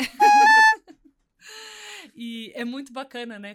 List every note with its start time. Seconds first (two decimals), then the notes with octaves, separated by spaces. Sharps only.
0.20 G#5
0.46 A5